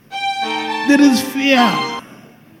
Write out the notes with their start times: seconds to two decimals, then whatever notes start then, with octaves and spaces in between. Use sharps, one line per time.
0.13 G5
0.41 A3 D#4 A4
0.69 A5
0.98 C4 G4
1.53 A#3 D#4 G4 C6